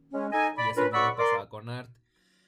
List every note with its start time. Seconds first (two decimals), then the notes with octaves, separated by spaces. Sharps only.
0.12 G#3 C#4
0.32 D#4 A4 D#5 G#5
0.57 D5 B5
0.76 C#4 D4 F4 A#4 B4
0.93 C#2 D5 F#5 B5 C#6 E6
1.18 A#4 D5 C6